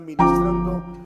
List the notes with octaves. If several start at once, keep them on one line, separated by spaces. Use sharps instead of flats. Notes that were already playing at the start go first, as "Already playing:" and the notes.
G1 F3 G5 A#5 D6